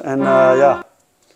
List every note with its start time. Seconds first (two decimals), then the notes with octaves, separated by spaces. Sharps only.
0.20 G3 F4